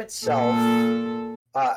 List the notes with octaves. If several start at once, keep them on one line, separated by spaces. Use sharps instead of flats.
A#2 A4